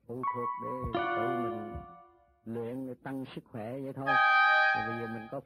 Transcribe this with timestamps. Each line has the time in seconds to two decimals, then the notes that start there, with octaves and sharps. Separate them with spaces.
0.23 B5 C#6
0.95 F4 D5 F#5
4.06 D#5 G5 G#5